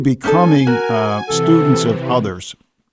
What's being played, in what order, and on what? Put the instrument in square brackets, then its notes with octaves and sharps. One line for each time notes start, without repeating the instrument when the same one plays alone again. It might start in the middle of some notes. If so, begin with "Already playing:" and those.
[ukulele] C#4 D#4 A4 [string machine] G#5
[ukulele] F#4 [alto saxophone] A#4
[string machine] C3 E3 [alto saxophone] A4